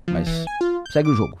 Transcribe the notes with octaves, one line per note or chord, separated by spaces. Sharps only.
F3
E3
G#5
F4
G6
D6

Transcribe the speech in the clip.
Mas segue o jogo.